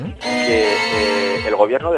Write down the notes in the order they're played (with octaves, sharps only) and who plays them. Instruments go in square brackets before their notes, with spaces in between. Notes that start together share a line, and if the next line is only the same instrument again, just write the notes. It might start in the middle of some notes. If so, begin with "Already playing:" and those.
[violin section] B3 D#4 C7
A#3 A4 C5 B5 F6 C#7